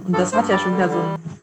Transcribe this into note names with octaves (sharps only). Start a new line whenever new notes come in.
G2 A4
G2 C5
G3 D5
D3
G3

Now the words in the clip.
Und das hat ja schon wieder so einen